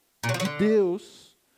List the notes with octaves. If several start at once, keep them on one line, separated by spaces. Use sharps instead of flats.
A#2
F#3
F3
F#3
D3